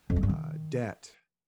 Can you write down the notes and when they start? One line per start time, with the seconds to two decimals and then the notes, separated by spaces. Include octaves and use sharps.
0.10 F2
0.16 G#3
0.23 G2
0.29 D#3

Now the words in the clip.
uh, debt